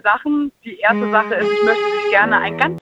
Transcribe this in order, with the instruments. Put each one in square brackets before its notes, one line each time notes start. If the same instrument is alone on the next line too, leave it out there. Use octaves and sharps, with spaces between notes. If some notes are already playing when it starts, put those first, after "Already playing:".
[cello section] G#3
G#4
E2